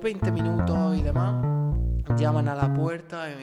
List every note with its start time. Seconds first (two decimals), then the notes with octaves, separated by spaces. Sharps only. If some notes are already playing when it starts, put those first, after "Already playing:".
0.22 A2
0.39 A2
0.59 F2
0.75 F#3
0.98 D#1
1.15 B2
1.43 D3
1.72 A#1
2.10 A#2
2.62 C#3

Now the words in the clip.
20 minutos y demás llaman a la puerta